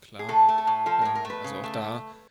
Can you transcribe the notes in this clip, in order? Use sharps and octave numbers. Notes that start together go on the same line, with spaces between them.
G#4
A2 A4
A3
A4
A2
F3 A4
A2 A#4
A#4
A3
B4
C#3
A3